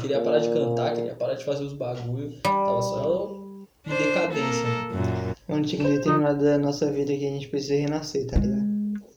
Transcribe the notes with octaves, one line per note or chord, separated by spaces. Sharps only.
A#2
G3
D4 C5
A#3 A4 A#4
F#2 A#2
C5 E7
F3 D#4
G#3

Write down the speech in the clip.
Queria parar de cantar, queria parar de fazer os bagulho. Tava só em decadência, mano. Tinha um determinado da nossa vida que a gente precisa renascer, tá ligado?